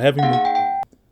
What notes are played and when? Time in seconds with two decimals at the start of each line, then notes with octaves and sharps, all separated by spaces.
0.19 F#5
0.23 A#3 D#4 G#4 F5
0.33 F#5
0.45 G5
0.55 G5